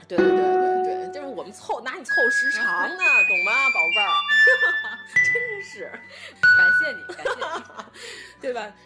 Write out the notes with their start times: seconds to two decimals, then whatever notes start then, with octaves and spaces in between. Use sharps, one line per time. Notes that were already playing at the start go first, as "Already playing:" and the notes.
0.18 F#4
2.09 G#6
3.01 D#7
3.34 D7
3.92 F7
4.06 D6
4.28 A6
5.16 B6
6.43 F#6